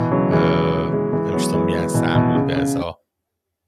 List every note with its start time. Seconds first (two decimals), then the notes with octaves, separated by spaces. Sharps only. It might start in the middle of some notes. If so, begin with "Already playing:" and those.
Already playing: B2 E3
0.11 C#3 F#3
0.32 E3 G#3
0.93 E3 G#3
1.13 E3 G#3
1.33 F#3 B3
1.54 E3 G#3
1.94 B2 E3
2.15 B2 E3
2.35 C#3
2.56 C#3